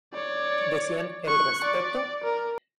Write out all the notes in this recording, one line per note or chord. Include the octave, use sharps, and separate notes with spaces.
C#5 D5
C#6 F#6
D5
A#4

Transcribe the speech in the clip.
decían el respeto